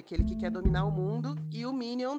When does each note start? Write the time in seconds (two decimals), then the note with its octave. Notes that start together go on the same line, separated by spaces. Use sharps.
0.19 A3
0.65 D#3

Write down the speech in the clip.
aquele que quer dominar o mundo, e o minion